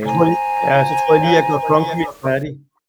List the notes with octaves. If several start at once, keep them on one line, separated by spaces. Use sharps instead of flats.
C5 G#5 A#5